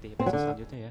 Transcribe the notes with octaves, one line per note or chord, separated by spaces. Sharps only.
C4
F#3
D3